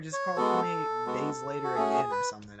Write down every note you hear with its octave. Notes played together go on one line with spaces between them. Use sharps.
C#5
G#3 B3 F#4 A4
G#3 B3 F#4
F#4
A3 C#4 F#4 G#4
G#4
B4